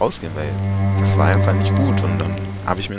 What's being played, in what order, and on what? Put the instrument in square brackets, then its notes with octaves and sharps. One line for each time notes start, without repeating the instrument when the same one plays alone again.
[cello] G2 G3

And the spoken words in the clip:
rausgehen, weil das war einfach nicht gut. Und dann habe ich mir